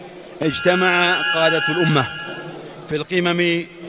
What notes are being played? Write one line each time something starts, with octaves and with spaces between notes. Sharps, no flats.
G#5 F6 F#6